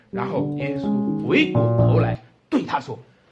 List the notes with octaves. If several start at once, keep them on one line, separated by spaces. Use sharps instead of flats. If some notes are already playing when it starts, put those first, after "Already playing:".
G3
D3
C#4
G#3
D#3
F#3
A#2
A#1